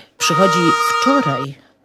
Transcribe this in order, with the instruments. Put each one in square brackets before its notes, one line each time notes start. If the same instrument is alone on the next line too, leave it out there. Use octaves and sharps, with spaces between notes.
[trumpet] A#4 [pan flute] D#6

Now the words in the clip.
przychodzi wczoraj